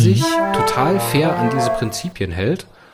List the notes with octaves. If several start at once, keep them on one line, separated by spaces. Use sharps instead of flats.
E4
G3
A4
G3
A#2
F3
F3
A3
A#3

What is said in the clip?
sich total fair an diese Prinzipien hält